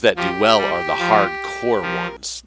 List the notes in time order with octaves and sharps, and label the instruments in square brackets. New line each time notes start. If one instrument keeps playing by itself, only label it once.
[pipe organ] F3 [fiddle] G4
[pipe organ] G3
F3
[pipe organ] F3 [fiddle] A#4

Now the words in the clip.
that do well are the hardcore ones,